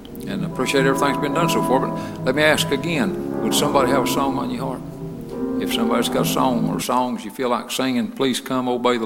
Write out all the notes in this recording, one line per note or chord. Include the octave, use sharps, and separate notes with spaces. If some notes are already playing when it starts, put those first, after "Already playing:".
Already playing: C#2 C#3 G3 A#3
C#3 G3 A#3
E3
G3 C#4 E4 G4
E3
G3 C#4 E4 G4
E2
E3 G#3 C#4 E4
E2
E3 G#3 C#4 E4
G#2
E3 G#3 E4
G#2
E3 G#3 E4
C#3
F3 G#3 C#4 G4
C#3
F3 G#3 C#4 G4
C#2
C3 F3 A#3 E4
C#2
C3 F3 A#3 E4
C#3
E3 G3
C#3
E3 G3
A#2
G3 C4 G4 A#4
A#2
G3 C4 G4 A#4
E2
E3 G#3 C4
E2
E3 G#3 C4